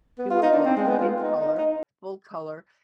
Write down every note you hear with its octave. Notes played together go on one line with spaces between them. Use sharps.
B3
F4
D#4
D4
C4
G#3
B3
F4
D#4
D#4
D#4